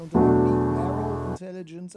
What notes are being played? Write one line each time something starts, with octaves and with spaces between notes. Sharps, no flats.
E2 B2 F#3 A3 D4